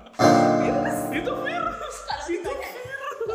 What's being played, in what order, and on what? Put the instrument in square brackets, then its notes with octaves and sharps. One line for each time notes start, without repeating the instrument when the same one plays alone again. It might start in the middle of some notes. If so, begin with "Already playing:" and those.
[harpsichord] F#2 A#2 D3 D#3 F3